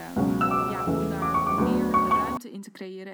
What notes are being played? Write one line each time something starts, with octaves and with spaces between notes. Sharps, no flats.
C#2 B2 F#3 C#4
E6
D6
E2 C#3 E3 A3
D6
C#6
D6
D2 D3 F#3 B3
C#6
C#6